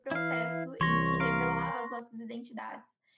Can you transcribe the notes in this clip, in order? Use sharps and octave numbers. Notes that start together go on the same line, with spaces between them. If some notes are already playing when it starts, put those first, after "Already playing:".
E3 E4 F5
C2 E3 C#5 C6 C#6 A#6
A#4 F5